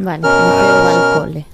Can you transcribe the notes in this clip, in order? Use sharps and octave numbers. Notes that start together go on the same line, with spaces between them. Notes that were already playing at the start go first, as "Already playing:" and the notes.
B2 C#4 A#4 F6